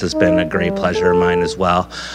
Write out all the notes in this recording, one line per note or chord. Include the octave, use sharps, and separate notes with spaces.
D#4
G3
A4